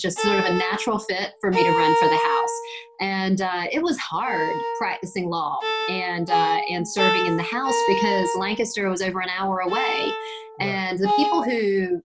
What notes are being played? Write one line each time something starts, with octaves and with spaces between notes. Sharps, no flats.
A4
A#4
A#4
A4
G#4
A4
A#4
A4
G#4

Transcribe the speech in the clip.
just sort of a natural fit for me to run for the House. And uh, it was hard practicing law and uh, and serving in the House because Lancaster was over an hour away, right. and the people who